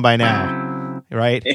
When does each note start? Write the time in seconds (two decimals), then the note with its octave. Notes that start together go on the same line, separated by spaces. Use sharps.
0.22 C#3 F#3 C4 E4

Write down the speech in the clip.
by now, right?